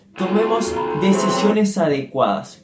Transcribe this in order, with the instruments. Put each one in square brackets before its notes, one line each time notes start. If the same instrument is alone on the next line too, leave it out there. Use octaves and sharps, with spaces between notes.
[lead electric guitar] B1 [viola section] F4
[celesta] A#5 B5
[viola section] E3 F#3 C4 [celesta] G#4